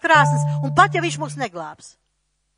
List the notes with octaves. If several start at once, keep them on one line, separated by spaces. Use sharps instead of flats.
D3 A5